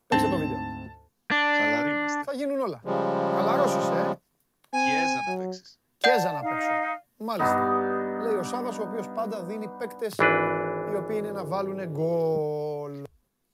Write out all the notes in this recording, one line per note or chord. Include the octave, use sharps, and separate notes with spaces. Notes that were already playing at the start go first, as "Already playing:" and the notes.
D2 G#2 C4 A5
D4
C#3 F3 G3 G#3
C4 G#5
F#3
D5 F#5 A5 G6
D#4 F5
G2 B3 D#4
G#1 E3 D4 B4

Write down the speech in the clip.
Παίξτε το βίντεο. Χαλαροί είμαστε. Θα γίνουν όλα. Χαλαρός είσαι, ε. Κιέζα να παίξεις. Κιέζα να παίξω. Μάλιστα. Λέει ο Σάβα, ο οποίος πάντα δίνει παίκτες οι οποίοι είναι να βάλουν γκολ.